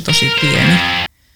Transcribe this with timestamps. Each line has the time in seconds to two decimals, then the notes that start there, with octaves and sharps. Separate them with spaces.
0.10 A#4
0.38 C5
0.54 F2